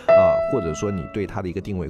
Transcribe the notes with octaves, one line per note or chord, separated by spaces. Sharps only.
E5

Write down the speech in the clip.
啊，或者说你对它的一个定位。